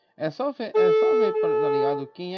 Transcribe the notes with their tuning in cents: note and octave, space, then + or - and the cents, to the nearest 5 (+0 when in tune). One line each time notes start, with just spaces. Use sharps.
A4 -15
A4 -30